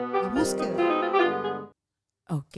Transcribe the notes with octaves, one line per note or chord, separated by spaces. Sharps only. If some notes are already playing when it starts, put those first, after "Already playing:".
Already playing: B2 B3
G4
F2 C3 D#3 G3 C4 F4
D#4
B2 G#3 C4 F4
D#4
F4
G4
G2 D3 G#3 B3 F4
G#4